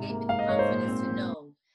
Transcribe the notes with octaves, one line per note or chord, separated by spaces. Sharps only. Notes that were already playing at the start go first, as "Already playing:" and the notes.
Already playing: G#2 C3
A#3
G#2 F5
D#5
G#2 C#5
C5
A#2
C4
A#2